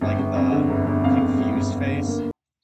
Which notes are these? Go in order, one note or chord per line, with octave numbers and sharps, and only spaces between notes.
G1
G1
F2
D3
G1
G1
F2 F5
D3
G1
G1
F2
D3
A#3